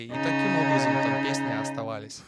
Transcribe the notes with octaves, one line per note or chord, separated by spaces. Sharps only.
C#3 D#4